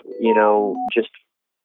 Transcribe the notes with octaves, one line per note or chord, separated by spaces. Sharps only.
B4
A#5
G#5
C4
F#5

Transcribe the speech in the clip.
you know just